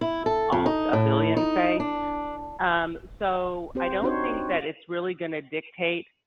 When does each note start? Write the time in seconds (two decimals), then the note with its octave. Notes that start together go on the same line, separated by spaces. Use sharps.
0.01 E4
0.26 A4
0.52 F2
0.66 D#4
0.93 A2
1.37 D#4
1.80 D4
3.75 C4 G4 C5
4.02 C4 D4 D#4 F#4 C5 C#5